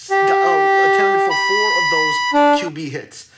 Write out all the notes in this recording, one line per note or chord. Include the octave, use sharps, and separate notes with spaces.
G4
B5
D4